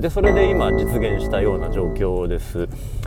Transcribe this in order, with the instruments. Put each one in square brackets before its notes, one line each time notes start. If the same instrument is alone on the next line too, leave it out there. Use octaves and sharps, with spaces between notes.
[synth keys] A1 B6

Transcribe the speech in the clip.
でそれで今実現したような状況です。